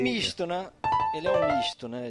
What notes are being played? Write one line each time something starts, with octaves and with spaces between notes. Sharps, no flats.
A5
B5
A5
C5
D5
E5
F5